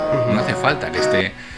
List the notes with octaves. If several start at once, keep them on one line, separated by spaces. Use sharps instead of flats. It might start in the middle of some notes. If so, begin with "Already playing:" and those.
Already playing: F2 D#3 A#3 D#4
F#2 C#3 F#3
C#3 F#3 A#3 D#4 F#4